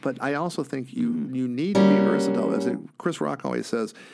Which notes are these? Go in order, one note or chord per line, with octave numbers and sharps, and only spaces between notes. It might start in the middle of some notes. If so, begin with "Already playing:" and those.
G3 A#3 C#4 F#4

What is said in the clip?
But I also think you Mm-hmm. you need to be versatile. As Chris Rock always says,